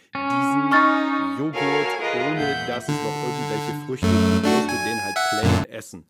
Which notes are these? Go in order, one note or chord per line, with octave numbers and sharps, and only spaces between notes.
C#4
D#4 C#6 F6 A6
F#4 A4 A#4 C#5 F5 G#5
F4 G#4 A#4 B4 D#5
E2 A#2 E5 F#5 G6
D3
F#2 A3
A3 D4 F#4
G#5
E5 F#5
F#2 A#2 D3